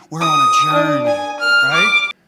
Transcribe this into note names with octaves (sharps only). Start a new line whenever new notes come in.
D#6
D4
G#5
F6
D6